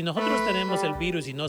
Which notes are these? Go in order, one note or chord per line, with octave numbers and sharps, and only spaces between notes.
A3 B4
G3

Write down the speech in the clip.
nosotros tenemos el virus y no